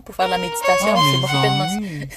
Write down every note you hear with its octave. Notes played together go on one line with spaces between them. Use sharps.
A#4
C#5
C6
F#5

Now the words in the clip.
pour faire la méditation, Ah, c'est m'occuper de ma... amis.